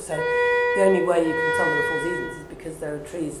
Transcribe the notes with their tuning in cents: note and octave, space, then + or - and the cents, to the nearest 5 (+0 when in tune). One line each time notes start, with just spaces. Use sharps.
B4 -30
B4 -40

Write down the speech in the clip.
So the only way you can tell there are four seasons is because there are trees